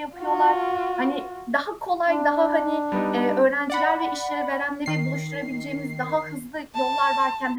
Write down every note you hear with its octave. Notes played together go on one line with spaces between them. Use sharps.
F4 F#4
D4
G3 B3 D#4
D5 F#5 B5
D#3 C7
A5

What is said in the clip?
yapıyorlar? Hani daha kolay, daha hani e, öğrenciler ve işverenleri buluşturabileceğimiz daha hızlı yollar varken